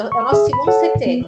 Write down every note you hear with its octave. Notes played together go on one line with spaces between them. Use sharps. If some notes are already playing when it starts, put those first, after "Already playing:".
C#6
G#4 E5
B5
A4 C#5 F#5 A5
B3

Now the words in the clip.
é o nosso segundo setênio,